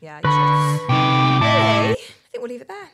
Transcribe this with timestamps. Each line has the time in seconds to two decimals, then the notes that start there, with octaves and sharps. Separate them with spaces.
0.25 D3 B4 B5 C#6
0.89 C3 D#4 G5 D6
1.41 A2 E4 A5